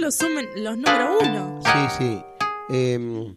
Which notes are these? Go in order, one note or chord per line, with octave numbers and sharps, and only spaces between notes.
C5
D4 F4 G#4 A4 B4 D5
D3 A5
G4 A#4 C#5 D#5 F#5 G#5
G#4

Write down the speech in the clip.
los, los número uno. Sí, sí. Eh,